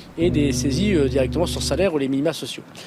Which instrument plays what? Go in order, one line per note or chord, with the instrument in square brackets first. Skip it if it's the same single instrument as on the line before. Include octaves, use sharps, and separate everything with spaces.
[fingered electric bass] D2 B2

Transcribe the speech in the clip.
et des saisies euh, directement sur salaire ou les minima sociaux.